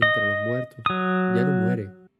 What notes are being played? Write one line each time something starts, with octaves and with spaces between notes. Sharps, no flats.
D#5
F#3 D#6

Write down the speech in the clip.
entre los muertos, ya no muere.